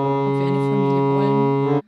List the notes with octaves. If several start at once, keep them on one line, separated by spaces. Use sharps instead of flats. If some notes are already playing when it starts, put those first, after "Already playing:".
Already playing: C#3
D3